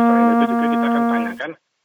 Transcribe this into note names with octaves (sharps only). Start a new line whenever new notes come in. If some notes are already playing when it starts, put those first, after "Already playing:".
Already playing: A#3
A#3